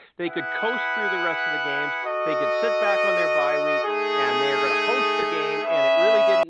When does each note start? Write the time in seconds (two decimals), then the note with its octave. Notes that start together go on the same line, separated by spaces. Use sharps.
0.24 E4 G#4 B4 F#5
2.03 F#4 A4 D#5
3.84 A3 D#4 G#4
5.63 C#4 G#4 B4 E5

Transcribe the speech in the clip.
They could coast through the rest of the games. They could sit back on their bye week, and they're going to host a game, and it really didn't